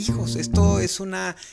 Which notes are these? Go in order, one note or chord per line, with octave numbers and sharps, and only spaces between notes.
A#2
F2
A2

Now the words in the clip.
hijos. Esto es una